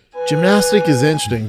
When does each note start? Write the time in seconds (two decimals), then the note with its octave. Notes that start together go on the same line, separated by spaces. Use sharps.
0.16 B4 G#5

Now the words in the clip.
Gymnastic is interesting.